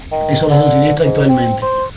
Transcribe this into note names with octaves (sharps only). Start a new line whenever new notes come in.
D#3
D3
G#2
C4
C5